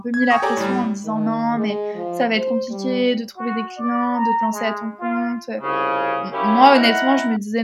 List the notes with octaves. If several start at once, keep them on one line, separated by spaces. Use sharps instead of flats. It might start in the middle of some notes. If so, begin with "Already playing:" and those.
G#6
G5 G#5 C#6 D#6
G4 A4 C#5 D5 G#5 A#5
A2 G3
D#3
G#3
F3
C5
G3
F#4
D5
A#5
G#3
F4
C2 F2 C#3
F#3 A#3 C#4 E4 G4
D#4 E4 A#4 F#5